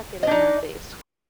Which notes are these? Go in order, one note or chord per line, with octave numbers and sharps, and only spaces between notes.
D4 D#4 D#5